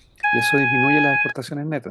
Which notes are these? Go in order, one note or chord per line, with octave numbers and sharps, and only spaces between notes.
G#5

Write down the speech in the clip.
y eso disminuye las exportaciones netas.